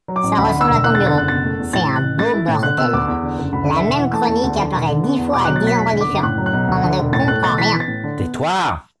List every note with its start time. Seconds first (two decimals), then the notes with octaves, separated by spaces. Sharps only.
0.08 F#3
0.16 D6
0.23 A1
0.38 D2 B5
0.54 D3
0.61 E6
0.68 E1
0.84 E2 F#6
0.95 A6
0.99 D3
1.07 A6
1.13 F#1 F#6
1.28 B2 A6
1.44 A3
1.59 E2
1.73 A2 A6
1.89 E3
1.96 F#6
2.03 A1
2.19 A3 A6
2.33 E4
2.48 A2
2.63 D3 F#6
2.78 B3 E6
2.93 D2 D6
3.08 E2
3.23 D3
3.38 F#1
3.53 D2 B5
3.69 D3
3.76 E5
3.84 E1
3.98 E3 F#5
4.13 A3 A5
4.28 E2 A5
4.43 D2
4.58 D3
4.73 E1
4.88 D3
5.03 B3
5.18 E2
5.34 B2 D6
5.45 F#3 F#6
5.56 A6
5.63 B1 B6
5.78 E2 B6
5.93 D3
6.01 D6
6.09 F#1
6.23 A2 F#6
6.38 F#3
6.46 F#6
6.53 B1
6.68 D2
6.84 D3
6.99 E1
7.13 A2 A6
7.28 A3 F#6
7.43 B1 A6
7.58 E3 B6
7.73 B3
7.80 A6
7.88 A2
8.04 D3
8.18 B3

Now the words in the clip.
Ça ressemble à ton bureau. C'est un beau bordel. La même chronique apparaît dix fois à dix endroits différents. On ne comprend rien. Tais-toi